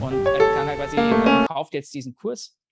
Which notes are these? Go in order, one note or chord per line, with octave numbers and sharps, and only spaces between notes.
G4
C#5
A4
A#3
A3
C#4